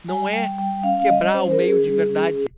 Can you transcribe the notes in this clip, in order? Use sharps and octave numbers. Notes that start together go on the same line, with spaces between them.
G3 G#5
G3 G5
G3 G5
C#4 F5
F5
G3 D#5
C#4 C5
A#4
C#4 G#4
G3 G#4
C#4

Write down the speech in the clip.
Não é quebrar o meio de verdade.